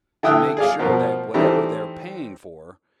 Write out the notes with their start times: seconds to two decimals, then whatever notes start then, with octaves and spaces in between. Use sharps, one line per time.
0.23 D3 E4 G5 D#6 E6 F#6
0.57 G#4 D5 F5
0.79 B2 F3 A#4
1.34 D#3 E3 G3 A3 C4